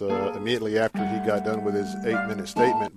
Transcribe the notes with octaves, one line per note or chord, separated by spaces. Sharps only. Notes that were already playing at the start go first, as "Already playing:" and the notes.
A#3 G#4 A4
G3 A3 F#5
D5 F5
G#3 A#3 D#4 A5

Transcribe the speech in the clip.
uh, immediately after he got done with his eight minute statement.